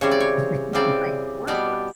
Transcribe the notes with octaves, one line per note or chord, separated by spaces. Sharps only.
C#3 E3 G3 C4 C#5
D5
C#5
C#3 E3 G3 C4 D5
B2 G3 B3 D5